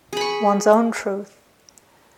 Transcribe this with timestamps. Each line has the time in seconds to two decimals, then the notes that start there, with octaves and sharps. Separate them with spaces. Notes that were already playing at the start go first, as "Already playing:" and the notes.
0.13 G#4
0.17 B5
0.21 C#6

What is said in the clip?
one's own truth.